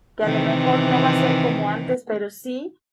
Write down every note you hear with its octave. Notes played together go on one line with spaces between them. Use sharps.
C3 D#3 E3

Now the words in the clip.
que a lo mejor no va a ser como antes, pero sí